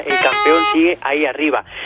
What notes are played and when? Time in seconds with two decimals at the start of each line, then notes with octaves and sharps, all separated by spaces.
0.10 F#4
0.22 C5
0.33 G#4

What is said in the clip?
El campeón sigue ahí arriba.